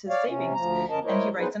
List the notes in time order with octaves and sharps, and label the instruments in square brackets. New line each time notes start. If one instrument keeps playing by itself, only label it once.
[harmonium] C#5 D5 F5
C3 C#4
D2 F3 A#5
F#2 D3 C#4 A#4 D#5 A5
E4 A#4 C5 C#5 D#5
F#3 B3 D#4 G#4 B4 C5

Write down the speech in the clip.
his savings Aww. and he writes a